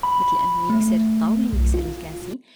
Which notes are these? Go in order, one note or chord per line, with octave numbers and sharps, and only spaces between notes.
B5
A3
B1
F4